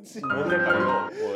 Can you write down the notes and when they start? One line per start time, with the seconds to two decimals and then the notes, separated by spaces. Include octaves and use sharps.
0.23 D#6
0.30 G2 F6
0.45 F3 G6
0.59 C4
0.70 G2 F6
0.80 C6
0.88 A#5